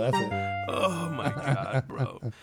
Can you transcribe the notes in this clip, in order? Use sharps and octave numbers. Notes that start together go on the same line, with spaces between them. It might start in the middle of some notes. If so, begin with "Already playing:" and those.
G3 A#5
G2 F5
E4
D4